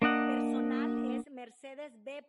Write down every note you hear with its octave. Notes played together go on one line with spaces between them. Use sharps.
A#3 D4 D#5 F#5